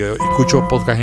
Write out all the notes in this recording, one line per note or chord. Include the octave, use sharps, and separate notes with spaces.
F3 B5
F3